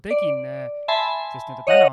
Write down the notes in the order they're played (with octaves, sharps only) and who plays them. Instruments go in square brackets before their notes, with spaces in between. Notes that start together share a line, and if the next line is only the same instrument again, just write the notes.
[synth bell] D5
E5 G#5 A5 B5 C6
C#5 D#5 F5 F#5 A#6